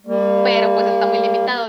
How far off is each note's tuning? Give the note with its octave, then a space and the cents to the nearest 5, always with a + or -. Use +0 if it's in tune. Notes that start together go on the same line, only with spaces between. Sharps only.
G3 +25 A#3 -15